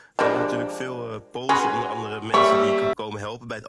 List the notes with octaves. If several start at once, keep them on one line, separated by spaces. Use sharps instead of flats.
F3 G3 G#3 A#3 D4
C#4 F#4 G#4 B4 C6
G3 A#3 C#5 E5 B5 C#6